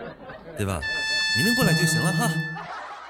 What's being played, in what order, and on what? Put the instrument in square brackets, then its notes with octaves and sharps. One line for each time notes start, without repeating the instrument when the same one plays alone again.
[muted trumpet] A5
[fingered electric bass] D#3 E3